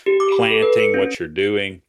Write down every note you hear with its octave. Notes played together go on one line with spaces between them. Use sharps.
G4
D6
B5
A4
B4
C#7
C#4